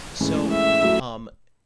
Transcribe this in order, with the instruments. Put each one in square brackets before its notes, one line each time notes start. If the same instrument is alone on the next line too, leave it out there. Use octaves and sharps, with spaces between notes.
[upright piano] A2 E3 G#3 C#4
[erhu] E5
[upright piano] F#3 A3 E4